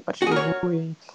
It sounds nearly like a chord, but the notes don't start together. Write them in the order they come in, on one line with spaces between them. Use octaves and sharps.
F#4 G#4 A#4 C#5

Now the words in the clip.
pas de chez vous. Et